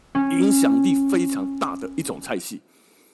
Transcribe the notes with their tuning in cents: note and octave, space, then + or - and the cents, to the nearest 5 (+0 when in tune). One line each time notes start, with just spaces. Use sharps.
C#4 -15